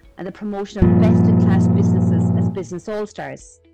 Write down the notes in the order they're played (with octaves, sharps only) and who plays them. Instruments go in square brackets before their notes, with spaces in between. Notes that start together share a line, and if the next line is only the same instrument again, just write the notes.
[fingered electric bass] G2 A#2 F3